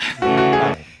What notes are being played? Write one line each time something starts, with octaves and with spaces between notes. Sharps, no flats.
C#3 E3 A3 C#4 F#4
F#4
G#4